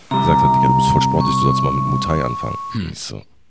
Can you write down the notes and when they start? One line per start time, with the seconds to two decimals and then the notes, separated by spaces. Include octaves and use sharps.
0.11 C3 G3 A#5
1.21 C#6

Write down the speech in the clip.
gesagt hat, Digga, du bist voll sportlich, du sollst mal mit Muay Thai anfangen. Und Ich so,